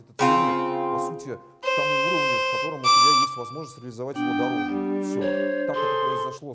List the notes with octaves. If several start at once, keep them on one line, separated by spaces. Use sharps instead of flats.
C#3 C4 F4
C5
D6
B3 D4 G5
G3
C5 C#5
G#4 A4 C6